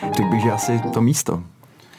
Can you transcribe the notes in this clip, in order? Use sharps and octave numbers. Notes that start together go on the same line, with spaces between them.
G2 D#3 G#3 G5
G#5
A#5
G#5
A#5
G5
F5
C3 F3 A#3 G5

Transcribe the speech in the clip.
řekl bych, že asi to místo.